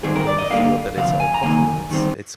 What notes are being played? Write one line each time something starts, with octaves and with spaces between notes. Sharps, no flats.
G#2 D#3 G3 C4 G#4
A#4
D5
D#5
G2 D3 G3 A#3 F5
D2 C3 F3 F5
G#5
A#5
C2 C3 D#3 A#3 G#5
D#3 G3 C4